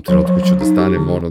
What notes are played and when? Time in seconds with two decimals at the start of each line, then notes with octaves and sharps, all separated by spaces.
0.08 F#3
0.26 F#3
0.43 F#3
0.61 D#4
0.78 G4
0.96 D3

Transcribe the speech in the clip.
trenutku ću da stanem ono